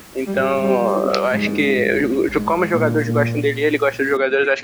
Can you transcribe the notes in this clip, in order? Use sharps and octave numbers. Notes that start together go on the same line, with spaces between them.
G3
G3
G#2
G#2
A#2
A#2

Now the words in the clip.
Então, eu acho que, como os jogadores gostam dele, ele gosta dos jogadores, eu acho